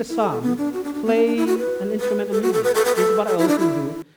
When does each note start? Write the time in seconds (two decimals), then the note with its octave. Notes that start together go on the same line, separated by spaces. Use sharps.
0.10 E4
0.20 A4
0.31 A4
0.42 B3
0.58 D4
0.73 F#4
0.84 D4
0.95 D4
1.05 B3
1.15 D4
1.26 D4
1.37 E4
1.47 F#4
1.58 B4
2.00 B4
2.32 A4
2.43 F#4
2.53 A4
2.64 B4
2.75 A4
2.85 B4
2.96 A4
3.27 A4
3.38 E4
3.48 D4
3.59 E4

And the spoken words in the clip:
a psalm, play an instrumental music. This is what I also do